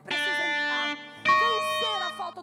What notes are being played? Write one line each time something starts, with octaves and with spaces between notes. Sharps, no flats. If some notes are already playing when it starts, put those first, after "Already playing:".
D4
D#5 C#6 A#6 D7